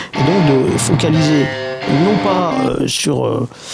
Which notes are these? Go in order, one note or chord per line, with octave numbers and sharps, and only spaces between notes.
D4 F#4 A#4 D#5 F5 A5
G2 A#2
C5 E5
D4 G4 B4 C5 F5
C4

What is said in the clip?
Et donc de focaliser non pas euh, sur, euh,